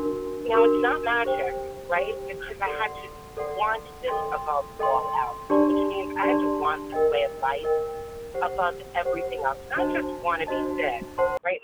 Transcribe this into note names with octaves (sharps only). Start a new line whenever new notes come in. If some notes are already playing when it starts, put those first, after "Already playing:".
Already playing: D4 F#4 A#4
D4 F#4 A#4
G4 C5 G5
G4 C5 G5
A4 D5 F#5 C6
A4 D5 F#5 C6
A4 D#5 G5 C6
A4 D#5 G5 C6
D4 G4 D5 A5 C6
D4 G4 D5 A5 C6
A#4 D#5 G5
A#4 D#5 G5
G4 C5 F#5
G4 C5 F#5
D4 F#4 C5 D#5 A5
D4 F#4 C5 D#5 A5
C5 F#5 A5 C6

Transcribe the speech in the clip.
now it's not magic, right? Because I had to want this above all else which means I had to want this way of life above everything else. Not just want to be fit, right?